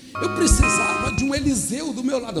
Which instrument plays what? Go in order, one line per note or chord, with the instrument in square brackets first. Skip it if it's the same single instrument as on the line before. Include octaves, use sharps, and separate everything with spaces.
[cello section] G#2 F#4 [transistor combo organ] D#5 [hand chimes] C#6 F6
[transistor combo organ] D#4 G4 D#5 [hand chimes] C6 E6 A#6 [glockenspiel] D#7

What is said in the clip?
Eu precisava de um Eliseu do meu lado.